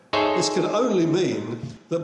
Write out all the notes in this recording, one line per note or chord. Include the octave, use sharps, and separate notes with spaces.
D#4 G#4 A4 C5 C#5 E5